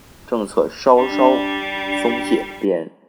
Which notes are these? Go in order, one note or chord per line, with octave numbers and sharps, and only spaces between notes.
G3 D4
D4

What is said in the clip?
政策稍稍松懈，便